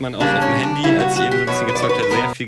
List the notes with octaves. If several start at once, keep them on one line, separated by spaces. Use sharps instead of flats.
C#3 G3 A#3 D4
C#4
D4
C#3 G3 A#3 E4
F#4
F#4
G4
B2 F#3 B3 C#5
B4
D5
C#5
B4
B4
B2 F#3 B3 A#4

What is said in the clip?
man auch auf dem Handy, als ich eben so ein bisschen gezockt habe, sehr viel